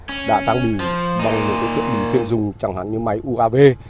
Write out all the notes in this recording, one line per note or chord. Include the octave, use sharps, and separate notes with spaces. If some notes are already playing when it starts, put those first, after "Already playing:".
C#4
F3
A#2 D#4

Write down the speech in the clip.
đã trang bị bằng những cái thiết bị chuyên dùng chẳng hạn như máy UAV,